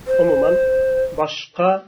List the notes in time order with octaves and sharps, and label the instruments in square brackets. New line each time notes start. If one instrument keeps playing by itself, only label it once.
[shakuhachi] C5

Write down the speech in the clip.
umuman boshqa